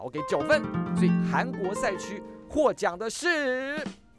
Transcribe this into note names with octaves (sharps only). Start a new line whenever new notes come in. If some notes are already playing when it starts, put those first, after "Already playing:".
C5
A#4
D#4
A3
G3
F3
G3
A3
G4
A4
A#4
C5
A#4
A4
A#4